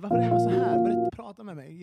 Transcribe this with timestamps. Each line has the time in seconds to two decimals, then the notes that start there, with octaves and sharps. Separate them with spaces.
0.11 A#2 F3 A#3 F4
0.31 F4
0.51 F#4
0.72 F4